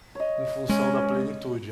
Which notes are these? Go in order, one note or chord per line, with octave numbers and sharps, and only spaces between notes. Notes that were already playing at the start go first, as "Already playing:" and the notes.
C#5 D#5
G#3 C#4